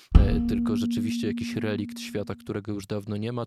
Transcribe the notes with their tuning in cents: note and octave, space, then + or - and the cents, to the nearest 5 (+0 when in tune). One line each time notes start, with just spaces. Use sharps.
A#3 +20